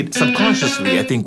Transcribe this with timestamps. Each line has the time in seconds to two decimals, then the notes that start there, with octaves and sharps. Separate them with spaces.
0.16 B3
0.35 B3
0.40 C4
0.62 C#4
0.86 C4